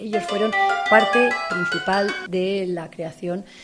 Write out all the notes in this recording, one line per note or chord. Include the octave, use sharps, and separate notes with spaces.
F4
D5
G4
F5
G4
D5
G#5
E5
F6
F#5
G6
F#4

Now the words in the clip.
Ellos fueron parte principal de la creación